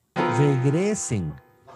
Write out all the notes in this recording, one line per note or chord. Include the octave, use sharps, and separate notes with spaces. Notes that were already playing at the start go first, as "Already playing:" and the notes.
D#3 F3 B3 F4 A4 A#4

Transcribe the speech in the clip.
regresen